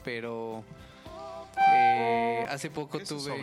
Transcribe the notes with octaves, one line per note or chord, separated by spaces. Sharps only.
G5
A#3